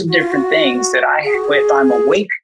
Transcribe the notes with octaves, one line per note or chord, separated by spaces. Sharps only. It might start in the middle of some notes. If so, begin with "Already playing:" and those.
F#4
F4
F#4
G#4
F#4
G#4